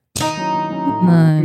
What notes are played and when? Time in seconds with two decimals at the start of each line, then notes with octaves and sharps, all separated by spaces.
0.20 D#3 D#4
0.37 F#3 C#4 E4
0.54 D#3
0.70 F#3 C#4 E4
0.88 A2
1.04 E3 B3 F#4